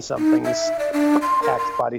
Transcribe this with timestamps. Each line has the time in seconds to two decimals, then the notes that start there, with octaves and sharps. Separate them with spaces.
0.18 D#4
0.44 E5
0.79 D5
0.93 D4
1.22 C6
1.43 A#4
1.58 C6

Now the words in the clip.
somethings, Axe body